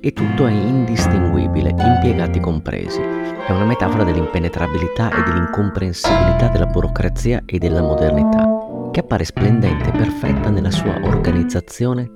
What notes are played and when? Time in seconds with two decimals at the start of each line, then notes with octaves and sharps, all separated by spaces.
0.16 G#2 B2 F3
0.99 F2
1.78 B3 F#5
2.05 A#3 G4
2.85 F3 E4 G4
3.36 A#4 C5 C#5 G5
3.80 D3 A#3 D4 D#4
4.15 A4 A#4
4.55 B4
5.12 A3 A#3
6.04 E1 F#3 E4 F4
7.60 A#3 F4 F#4 D#5
8.11 A3
8.66 F#2 B2 A#3 D4
9.37 B2
9.66 D3
9.80 A#1
9.94 D4
10.25 C#2
10.36 G1
10.73 E3
10.85 G2
11.05 D#1
11.27 B3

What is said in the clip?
e tutto è indistinguibile, impiegati compresi. È una metafora dell'impenetrabilità e dell'incomprensibilità della burocrazia e della modernità che appare splendente e perfetta nella sua organizzazione